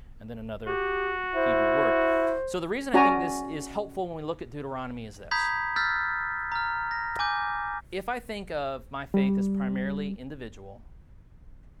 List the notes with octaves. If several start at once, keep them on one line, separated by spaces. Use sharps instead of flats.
F#4 G4
E4 C5
C#4 F#4 D5 G#5 A#5
A#5 B5 D#6 G6 G#6 B6
E6 F6 G6 A6 B6
A#5 F6
A#6
G#5 D6 G6
G3